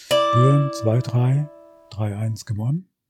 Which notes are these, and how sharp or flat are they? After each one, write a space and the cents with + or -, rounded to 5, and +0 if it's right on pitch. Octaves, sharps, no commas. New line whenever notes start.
E4 +0 D5 +0